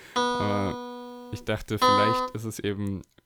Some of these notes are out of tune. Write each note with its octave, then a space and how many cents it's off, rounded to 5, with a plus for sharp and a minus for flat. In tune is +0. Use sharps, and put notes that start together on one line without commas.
B3 -15
B3 +45